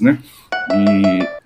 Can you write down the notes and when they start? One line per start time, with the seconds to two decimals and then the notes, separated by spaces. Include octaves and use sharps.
0.52 F#5
0.70 E5
0.87 E5
1.04 E5
1.20 D5